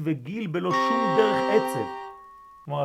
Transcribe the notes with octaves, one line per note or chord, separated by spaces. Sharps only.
C4 G4 A#5 C#6 A#6